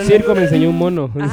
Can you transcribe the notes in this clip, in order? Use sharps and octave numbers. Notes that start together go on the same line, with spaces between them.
G#3
A#4
C#5
C4